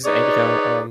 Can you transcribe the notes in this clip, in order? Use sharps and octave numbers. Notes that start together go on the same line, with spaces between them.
D#4 G#4 B4 C#5 D5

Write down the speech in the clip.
ist eigentlich ein,